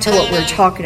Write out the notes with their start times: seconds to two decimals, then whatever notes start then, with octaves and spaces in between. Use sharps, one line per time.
0.06 G#3
0.11 A#3
0.32 A#3